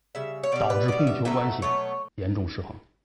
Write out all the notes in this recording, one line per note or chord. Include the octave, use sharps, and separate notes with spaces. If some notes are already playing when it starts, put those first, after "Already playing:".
C#3 G3 E5
C#5
B2 G3 D5
B4
B2 G3 D5
E5
B2 F#3 A3 E5
B2 F#3 A3 C#5